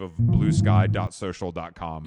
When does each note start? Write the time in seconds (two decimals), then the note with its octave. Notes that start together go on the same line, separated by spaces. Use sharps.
0.19 A#2
0.28 F3
0.38 D3
0.47 E3
0.57 G#2